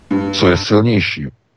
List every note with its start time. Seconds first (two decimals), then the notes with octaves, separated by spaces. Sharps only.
0.11 G2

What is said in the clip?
Co je silnější?